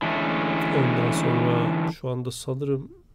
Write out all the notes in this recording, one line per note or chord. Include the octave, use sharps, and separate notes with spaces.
D3 E3 G#3 A3 C#4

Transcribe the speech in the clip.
Ondan sonra şu anda sanırım